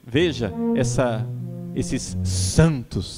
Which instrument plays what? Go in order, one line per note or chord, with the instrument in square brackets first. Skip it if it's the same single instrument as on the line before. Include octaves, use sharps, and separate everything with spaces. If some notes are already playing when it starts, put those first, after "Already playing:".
[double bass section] E2
A#3
B2
F3
F#2